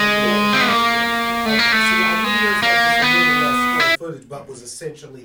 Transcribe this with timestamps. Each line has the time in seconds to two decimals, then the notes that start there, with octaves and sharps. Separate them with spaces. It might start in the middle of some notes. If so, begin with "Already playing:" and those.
Already playing: G#3
0.53 C4
0.61 B3
0.68 A#3
1.46 A3
1.59 A#3
1.72 A3
2.24 G#3
2.63 A#3
3.02 B3
3.80 E4